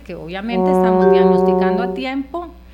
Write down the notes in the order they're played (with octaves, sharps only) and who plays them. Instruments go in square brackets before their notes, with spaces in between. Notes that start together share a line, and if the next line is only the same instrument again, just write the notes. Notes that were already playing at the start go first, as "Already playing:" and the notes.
[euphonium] F#3
[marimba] G4